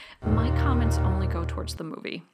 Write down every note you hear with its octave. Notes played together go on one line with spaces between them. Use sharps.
D#2 A#2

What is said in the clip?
my comments only go towards the movie.